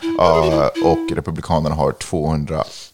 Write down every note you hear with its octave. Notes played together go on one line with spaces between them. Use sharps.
E4
A#4
G#4
F#4
E4
E4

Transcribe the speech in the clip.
eh, och Republikanerna har 200.